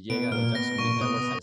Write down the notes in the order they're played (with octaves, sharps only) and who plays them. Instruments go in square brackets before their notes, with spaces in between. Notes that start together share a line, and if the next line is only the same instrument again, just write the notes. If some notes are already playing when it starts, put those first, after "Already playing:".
[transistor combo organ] B2 [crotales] D7
[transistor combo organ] A#2 [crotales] F6
[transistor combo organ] B2 [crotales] A#6
[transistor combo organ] A#2 [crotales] C#6
[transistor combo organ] A#2
[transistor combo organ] B2 [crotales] D#6
[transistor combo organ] B2